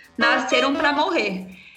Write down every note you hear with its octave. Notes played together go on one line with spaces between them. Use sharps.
D#4 C#5
D#5
E4
D#4 F5
D4